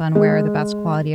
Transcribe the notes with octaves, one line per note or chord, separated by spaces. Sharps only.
G#3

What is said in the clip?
on where the best quality